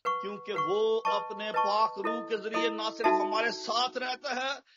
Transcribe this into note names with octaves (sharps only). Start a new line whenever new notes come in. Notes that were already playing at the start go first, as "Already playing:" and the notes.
B4 F#5 C#6
B4 F#5 C#6
B4 D#5 A5 C#6
B4 D#5 A5 C#6
E4 A4 D#5
E4 A4 D#5
D#4 F#4 A4 E5 A5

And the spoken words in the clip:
क्योंकि वो अपने पाक रूह के ज़रिए ना सिर्फ़ हमारे साथ रहता है,